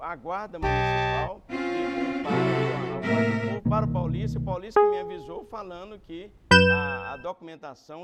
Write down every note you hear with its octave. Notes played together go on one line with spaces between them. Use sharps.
B1 G4 C#5 D#5 A5
C4 C#4 F4
C3 F#3 E4 F#4 A4
A2 C3 A#3 A#4 E5
C2 B2 D#3 A#3
G#4
F#2 B4 G6 E7